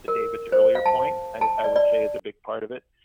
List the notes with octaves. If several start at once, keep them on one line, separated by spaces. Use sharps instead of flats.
A#4
C5
F5
A5
A5
D5
D5